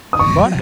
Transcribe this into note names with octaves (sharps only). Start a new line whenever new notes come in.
D#6
C#6